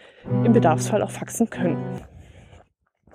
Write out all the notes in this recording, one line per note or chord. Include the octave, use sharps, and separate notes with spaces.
B2 G3 B3
C3 F#3 B3